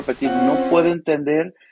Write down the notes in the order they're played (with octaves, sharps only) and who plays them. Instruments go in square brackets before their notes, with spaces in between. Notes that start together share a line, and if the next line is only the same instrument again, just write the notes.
[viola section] C4 C#4 [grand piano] F4 F#5